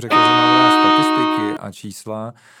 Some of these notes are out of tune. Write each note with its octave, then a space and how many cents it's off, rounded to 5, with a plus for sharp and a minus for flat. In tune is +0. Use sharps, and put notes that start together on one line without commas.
D#4 +0 F#4 -15